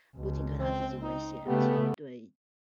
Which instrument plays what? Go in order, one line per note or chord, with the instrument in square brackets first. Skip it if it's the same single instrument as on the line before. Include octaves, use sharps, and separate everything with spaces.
[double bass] C#2 [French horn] B2
[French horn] C4
D#4
[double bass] C#3 A3 [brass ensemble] B3 [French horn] G4